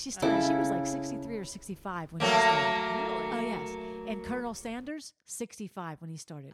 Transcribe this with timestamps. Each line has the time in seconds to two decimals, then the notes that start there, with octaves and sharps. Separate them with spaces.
0.22 C#3 E4 A4 D6
2.20 F#3 A3 A#3